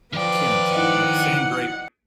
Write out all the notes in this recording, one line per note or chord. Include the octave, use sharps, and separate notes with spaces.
D#3 F3 B4 D5 G5
D#4 E4 D#5 F#5